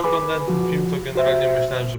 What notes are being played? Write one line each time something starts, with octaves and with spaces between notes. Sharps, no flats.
G#4 B4 G#5 B5 D6
F3 F#4
F#4 C5 E5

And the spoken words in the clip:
oglądałem ten film, to generalnie myślałem, że